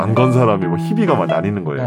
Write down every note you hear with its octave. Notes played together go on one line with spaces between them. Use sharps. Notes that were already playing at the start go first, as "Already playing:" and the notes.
Already playing: G2
E3 D5
E3
E3 C5
E5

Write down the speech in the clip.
안건 사람이 뭐 희비가 막 나뉘는 거예요.